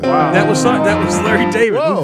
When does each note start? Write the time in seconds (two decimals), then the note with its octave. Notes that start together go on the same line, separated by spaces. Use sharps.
0.03 F3 C4
0.19 D#3
0.28 F3
0.36 D#3
0.52 D#3 C4
0.65 G#2
0.77 D#4
0.89 F2
1.00 G2 F3
1.13 F2
1.25 G2 F3
1.37 G2